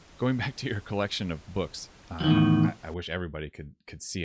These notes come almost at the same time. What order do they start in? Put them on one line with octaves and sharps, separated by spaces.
F3 D#3 E2 A2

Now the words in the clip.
going back to your collection of books, uh, I, I wish everybody could could see